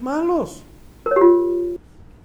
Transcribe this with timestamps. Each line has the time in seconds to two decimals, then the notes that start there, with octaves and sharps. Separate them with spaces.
1.06 A#4
1.11 C#5
1.16 G4
1.21 F4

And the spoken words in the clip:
malos.